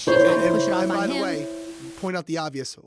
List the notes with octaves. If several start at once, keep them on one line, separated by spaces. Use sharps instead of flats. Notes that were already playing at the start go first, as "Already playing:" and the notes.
E4 C5 C#5